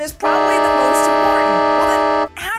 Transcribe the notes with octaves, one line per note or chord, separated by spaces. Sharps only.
D#4 G#4 D5 E5